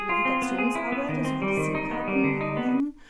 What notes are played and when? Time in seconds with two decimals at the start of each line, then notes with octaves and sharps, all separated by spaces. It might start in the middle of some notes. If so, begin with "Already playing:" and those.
Already playing: G#4
0.09 F4
0.25 C4
0.42 B3
0.58 G#4
0.75 E4
0.92 B3
1.09 D#3
1.24 C4
1.42 G3
1.57 D#3
1.75 D#4
1.91 B3
2.08 G3
2.24 D3
2.41 D#4
2.57 B3